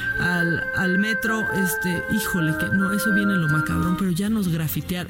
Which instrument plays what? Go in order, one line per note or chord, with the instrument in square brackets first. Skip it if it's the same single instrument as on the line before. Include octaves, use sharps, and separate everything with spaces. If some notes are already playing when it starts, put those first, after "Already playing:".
Already playing: [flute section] G6
A4
C5
C5
C5
C5
F4
A4
A4
C5
A4
D#4 F6
C5 G6
G6
C5 F6
D#4 G6
C5 F6
D#4 G6
F6
D#4 D#6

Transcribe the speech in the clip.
al, al metro. Este, híjole, que no, eso viene lo macabrón, pero ya nos grafitear.